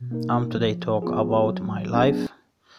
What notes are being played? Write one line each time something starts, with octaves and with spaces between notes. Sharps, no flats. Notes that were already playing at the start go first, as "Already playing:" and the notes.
Already playing: B2
A#3 D#4 A#4
F3
B3 F4 G#4
F#3
B3 D4 G#4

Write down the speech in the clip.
I'm today talk about my life.